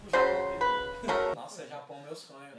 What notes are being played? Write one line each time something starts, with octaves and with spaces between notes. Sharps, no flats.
C#3 F#3 C5
B4
C#3 F#3 A3 A#4